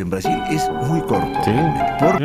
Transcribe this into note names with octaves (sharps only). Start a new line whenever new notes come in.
G3 F#5
D#2
C#3 G5
G#5
F1 G5
F5
F#3 E5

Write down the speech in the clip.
en Brasil es muy corto Sí. realmente. ¿Por